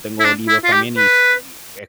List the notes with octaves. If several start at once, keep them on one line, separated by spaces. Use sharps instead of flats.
E4
D4
E4
F4
G4
B4